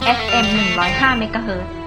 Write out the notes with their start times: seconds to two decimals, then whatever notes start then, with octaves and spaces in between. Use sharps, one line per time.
0.02 C4
0.11 A#3
0.19 A3
0.28 G3 F7
0.44 G3
0.55 A3 F7
0.82 C4 D7